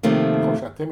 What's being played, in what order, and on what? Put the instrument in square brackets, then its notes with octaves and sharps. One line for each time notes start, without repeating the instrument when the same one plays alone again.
[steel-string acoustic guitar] C3 D#3 F3 A3 A#3